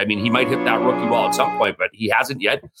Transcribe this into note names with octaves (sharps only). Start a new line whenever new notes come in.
B2 F#3 B3 D4 F4 C#5
G#4